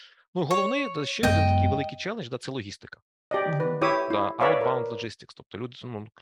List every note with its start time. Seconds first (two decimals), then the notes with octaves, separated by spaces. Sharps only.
0.51 C#5
1.23 F#2 G#3 B3 D#5 G5
3.31 G4 D5 D#5
3.60 B4
3.81 E4 G4 C#5 E5 D6 D#6
4.10 E4
4.40 B4 C#5 D5 E5 F5
4.61 A#4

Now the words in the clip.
Ну, головний ще один такий великий челендж да, це логістика. Мгм. Да, outbound logistics, тобто люди ну,